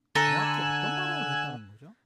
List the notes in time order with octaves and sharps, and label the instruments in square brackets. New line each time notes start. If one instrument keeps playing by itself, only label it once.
[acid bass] D3 [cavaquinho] A4 A#5 [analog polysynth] G#5 E6 F#6